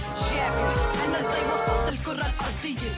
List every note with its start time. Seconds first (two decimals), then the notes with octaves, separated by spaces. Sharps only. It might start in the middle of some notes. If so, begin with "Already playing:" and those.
0.01 C#3 E3 G#3 G#4
0.21 A4
0.41 A#4
0.61 B4
0.81 A#4
1.01 A#4
1.21 D#3 G3 A#3 A4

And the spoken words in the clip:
جابي. أنا زي وسط الكرة الأرضية.